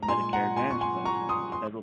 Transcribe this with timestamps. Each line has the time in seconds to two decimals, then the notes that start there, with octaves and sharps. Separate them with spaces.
0.03 A#5
0.08 A#2 G#3 G#5 C6
0.33 F#5 A#5
0.56 G#5 C6
0.70 C#6
0.81 G#5 C6
1.05 A#5 C#6
1.29 C6 D#6
1.52 C6